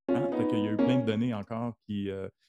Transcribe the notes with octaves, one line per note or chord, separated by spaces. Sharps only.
C#4 F4
B3 D#4
A#3 C#4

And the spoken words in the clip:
Hein? Fait qu'il y a eu plein de données encore qui, euh,